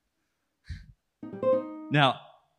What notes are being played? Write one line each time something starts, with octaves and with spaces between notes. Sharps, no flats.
D#4
G3
C5
D#4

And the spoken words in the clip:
Now,